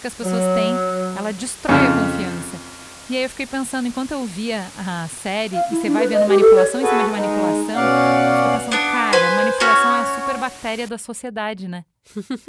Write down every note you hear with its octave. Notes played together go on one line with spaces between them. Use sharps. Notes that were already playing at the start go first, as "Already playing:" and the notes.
F#3
F2 C#3
F5
E4
D4
B4
D#5
G4
A4
C#5
F#4 G#4 A4 B4
G#3 D#4
B2 C#4 D5 F5 F#5
B3 D4
B4 C5 G#5
C#4 F#4 C#5